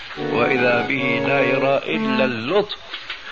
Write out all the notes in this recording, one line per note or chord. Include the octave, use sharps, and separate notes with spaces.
D3 D#3 A#3 B3 F#4
A1 D2 G2 G#4 F#5
C#3 A#4 C#5
A3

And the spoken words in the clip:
وإذا به لا يرى إلا اللطف.